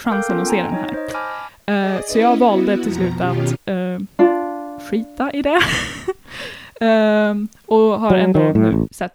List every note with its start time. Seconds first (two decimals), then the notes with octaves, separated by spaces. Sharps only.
0.11 A4 A#4 F5 G5 D6 G6
0.29 B3 C#4 F4 A4
0.46 G5 G#5 A#5
0.72 D#4 C#5 D#5
0.94 C5 D#5
1.14 G#5 A5 B5 D6 F6
1.75 G#4 D5 D#5
2.05 C#4 E4 B4 D#5
2.42 B3 E4 F#4
2.81 F2 B2 F3 A#5
3.18 B2 D#3 C#4 F4 G4
4.19 D4 F4
8.10 F#3
8.35 D#3
8.55 A2
8.72 A1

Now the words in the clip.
chansen att se den här. Eh, så jag valde till slut att eh, skita i det. Ehm, och har ändå nu sett